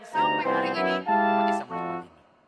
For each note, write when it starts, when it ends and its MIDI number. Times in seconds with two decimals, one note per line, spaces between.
0.14 0.38 38
0.14 0.38 43
0.14 0.38 48
0.14 0.38 63
0.14 0.38 82
0.43 0.71 36
0.43 0.71 52
0.43 0.71 53
0.43 0.71 59
0.43 0.71 60
0.43 0.71 72
0.74 0.96 42
0.74 0.96 51
0.74 0.96 54
0.74 0.96 59
0.74 0.96 64
1.07 1.57 56
1.07 1.57 64
1.07 1.57 67
1.07 1.57 77
1.07 1.57 81
1.69 1.97 41
1.69 1.97 65
1.69 1.97 66
1.69 1.97 69